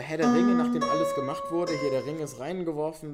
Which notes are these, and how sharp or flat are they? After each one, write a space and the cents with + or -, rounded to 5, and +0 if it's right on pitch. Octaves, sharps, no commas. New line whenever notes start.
B3 -35
C#5 +5
C5 -5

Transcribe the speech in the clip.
Herr der Ringe, nachdem alles gemacht wurde. Hier der Ring ist reingeworfen